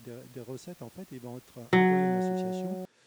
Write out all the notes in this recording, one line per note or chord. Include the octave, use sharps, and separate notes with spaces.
F#3